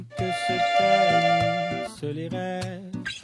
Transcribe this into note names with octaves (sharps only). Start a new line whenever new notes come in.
D5 F5